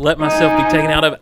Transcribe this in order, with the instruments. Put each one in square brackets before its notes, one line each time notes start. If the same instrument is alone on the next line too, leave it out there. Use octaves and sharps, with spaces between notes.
[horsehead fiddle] D#4 G#5